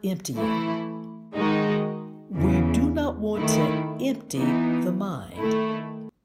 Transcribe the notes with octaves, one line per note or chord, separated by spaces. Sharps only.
E3 A3 E4
D#3 G#3 D#4 F#4
E2 C#3 E3
D#3 A3 E4
E3 B3 D#4
D#3 A3 E4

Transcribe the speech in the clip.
emptying. We do not want to empty the mind